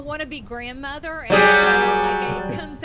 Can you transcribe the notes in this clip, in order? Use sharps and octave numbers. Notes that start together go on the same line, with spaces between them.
F#3 G3 G#4